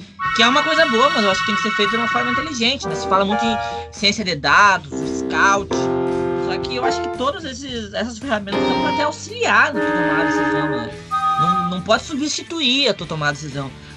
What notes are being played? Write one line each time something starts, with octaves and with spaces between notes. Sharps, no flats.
C#6 E6 F#6 A#6
G3 A#3 B3 G4
A#4 D5 F5 G#5
C2
C3 F3
F4 A4
F#2 C3 F3 C4 D4 G4 G#4 A#4
D4 D#4 G#4 D5
G5 D#6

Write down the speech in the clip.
que é uma coisa boa, mas eu acho que tem que ser feito de uma forma inteligente, né? Se fala muito em ciência de dados, o scout, só que eu acho que todas esses, essas ferramentas são para até auxiliar na tua tomada de decisão, né? Não, não pode substituir a tua tomada de decisão.